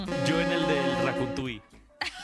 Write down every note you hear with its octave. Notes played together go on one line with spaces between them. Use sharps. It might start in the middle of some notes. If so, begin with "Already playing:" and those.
F3 C#4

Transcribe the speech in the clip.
Yo en el del Rakuntui.